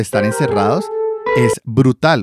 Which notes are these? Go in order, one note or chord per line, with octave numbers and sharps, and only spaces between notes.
G4 C5
A#4
G#4 A4
B4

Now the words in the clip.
estar encerrados, es brutal.